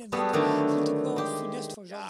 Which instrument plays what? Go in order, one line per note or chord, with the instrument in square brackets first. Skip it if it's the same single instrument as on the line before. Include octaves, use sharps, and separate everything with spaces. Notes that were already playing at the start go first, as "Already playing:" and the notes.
[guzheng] G3 B3 F#4 G#4 A4
D3 D#3 F#3 G3 A3
G#3 G4